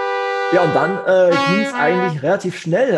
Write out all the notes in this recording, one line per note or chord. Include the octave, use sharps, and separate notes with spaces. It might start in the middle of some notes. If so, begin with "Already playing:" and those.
Already playing: G4 B4
C#4
B3